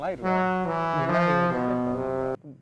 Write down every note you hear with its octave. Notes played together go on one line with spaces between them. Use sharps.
F#3
E3
F3
B2
C3